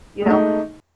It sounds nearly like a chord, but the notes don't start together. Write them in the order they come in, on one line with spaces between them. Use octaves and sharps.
G#3 A3 D#4